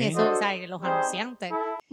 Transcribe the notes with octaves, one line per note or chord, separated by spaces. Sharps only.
D4 F#4 A4 C5 D#5
G3 C4 D#4 G#4 C5
E4 A4